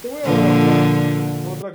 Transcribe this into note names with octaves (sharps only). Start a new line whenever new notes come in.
A#2 D3 F3